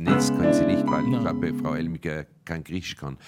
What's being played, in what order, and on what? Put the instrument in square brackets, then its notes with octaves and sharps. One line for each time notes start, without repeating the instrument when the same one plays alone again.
[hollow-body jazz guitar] C#3 G#3 B3 [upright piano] E6
[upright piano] D4 E4
B5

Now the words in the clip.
Nee, das können Sie nicht, weil ich Nein. glaube, Frau Elmiger kein Griechisch kann.